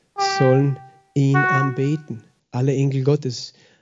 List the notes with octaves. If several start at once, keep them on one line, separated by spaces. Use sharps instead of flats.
G4
F#4